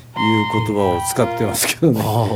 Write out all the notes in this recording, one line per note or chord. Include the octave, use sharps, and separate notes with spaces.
A#5 C6
G5 B5
F4 A#4